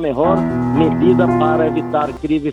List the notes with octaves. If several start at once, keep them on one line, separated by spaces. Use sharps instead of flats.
E2 E4
B2
E2
B2
F4